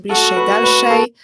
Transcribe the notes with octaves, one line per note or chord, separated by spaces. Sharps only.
F#4 A4
B4
B4
A4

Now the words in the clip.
bliższej, dalszej,